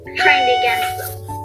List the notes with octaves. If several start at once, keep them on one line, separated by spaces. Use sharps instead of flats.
F#5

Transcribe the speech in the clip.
trained against them.